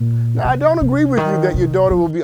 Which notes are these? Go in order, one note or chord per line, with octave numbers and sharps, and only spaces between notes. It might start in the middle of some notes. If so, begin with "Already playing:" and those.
Already playing: A#2
C3
C3
D#3
C3
F3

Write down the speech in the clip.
Now, I don't agree with you that your daughter will be